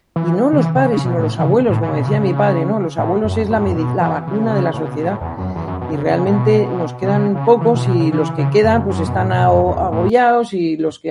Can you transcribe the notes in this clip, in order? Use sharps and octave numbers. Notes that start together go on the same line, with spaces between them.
E3
C#3
E3
C#3
C#3
B2
A2
E3
C#3
A2
E3
C#3
B2
C#3
A2
F#2
F#2
A2
F#2
B2
E3
C#3
B2
C#3
A2
B2
B2
A2
E2
F#2
E2
F#2
B2
C#3
C#3
A2
B2
B2
C#3
C#3
E3
B2
B2
C#3
E3
C#3
F#2
F#2
B2
A2
B2
F#2
E2
A2